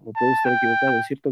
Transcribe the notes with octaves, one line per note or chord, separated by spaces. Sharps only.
A5
G5